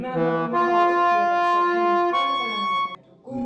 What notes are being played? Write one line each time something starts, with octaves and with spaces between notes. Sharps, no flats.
E3
F4
C#6